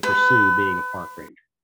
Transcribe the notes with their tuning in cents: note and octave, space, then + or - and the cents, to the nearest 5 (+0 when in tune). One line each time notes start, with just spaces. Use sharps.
B4 +30